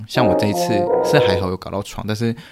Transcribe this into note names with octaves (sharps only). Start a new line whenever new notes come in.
D3 G3 C4 C#4 D#4 F#4
F3
B1 F2 B2 B3 A#4 B4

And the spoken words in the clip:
像我这一次是还好有搞到床，但是